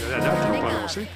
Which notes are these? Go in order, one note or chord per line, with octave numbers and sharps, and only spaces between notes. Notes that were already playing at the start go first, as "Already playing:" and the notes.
D3 F3 G#3 B3 D#4
F2 F3 A#3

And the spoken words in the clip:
La date, ils l'ont pas annoncé.